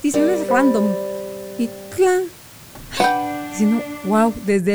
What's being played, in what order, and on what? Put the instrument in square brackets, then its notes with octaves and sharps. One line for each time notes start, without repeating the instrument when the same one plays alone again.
[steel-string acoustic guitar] G3 C4 D5 [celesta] A#4
[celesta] C5 B5
[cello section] D4 [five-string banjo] B4 G5 [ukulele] F#5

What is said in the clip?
dice uno es random. Y ¡clan! Diciendo, wow, desde